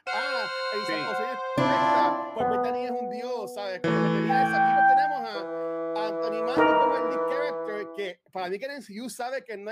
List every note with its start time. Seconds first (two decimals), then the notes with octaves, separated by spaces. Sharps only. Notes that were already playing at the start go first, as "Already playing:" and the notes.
0.07 C5 F#5 F6
1.58 C4 D4 E4 F4 D5
2.40 B3
3.84 E3 A3
4.30 G5
5.35 E3
6.57 D#4 A#4